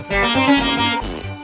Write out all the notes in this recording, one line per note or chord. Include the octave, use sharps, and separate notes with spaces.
G3
A#3
C4
C#4
A#3
A#3